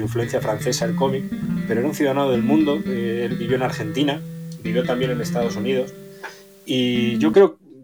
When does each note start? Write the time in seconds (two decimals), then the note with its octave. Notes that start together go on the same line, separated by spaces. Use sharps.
0.04 A#2
0.22 C#3
0.41 D3
0.60 D3
0.81 F3
1.06 G3
1.32 A#3
1.42 E3
1.49 F3
1.56 G3
2.34 A3
2.60 G3
2.86 G3
3.30 E3
3.49 C#3
3.68 E3
4.65 F3
4.84 E3
5.03 D3
5.22 F3
5.42 G3
6.95 A3
7.14 A3